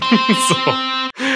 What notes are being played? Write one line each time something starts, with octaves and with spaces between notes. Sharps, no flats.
C4 C5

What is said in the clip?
so.